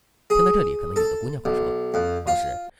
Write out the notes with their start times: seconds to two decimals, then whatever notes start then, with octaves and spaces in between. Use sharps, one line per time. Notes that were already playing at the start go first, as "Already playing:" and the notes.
0.30 G#4
0.96 A4
1.45 B1
1.94 F2
2.27 F4